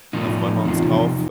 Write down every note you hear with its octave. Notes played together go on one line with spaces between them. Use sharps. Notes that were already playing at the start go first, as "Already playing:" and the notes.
A2 F3 D#4
E2 C3 F3